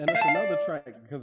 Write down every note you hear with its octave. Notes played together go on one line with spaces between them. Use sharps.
E5
F5
A5
F5
D5